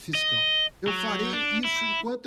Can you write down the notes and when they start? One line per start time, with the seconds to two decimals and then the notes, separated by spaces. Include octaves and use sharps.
0.15 D#5
0.88 F#3
1.33 D4
1.64 E4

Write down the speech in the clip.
fiscal. Eu farei isso enquanto